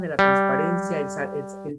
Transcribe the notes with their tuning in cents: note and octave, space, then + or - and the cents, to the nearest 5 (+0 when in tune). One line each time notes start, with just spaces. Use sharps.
G3 -5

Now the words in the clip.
de la transparencia, el, el,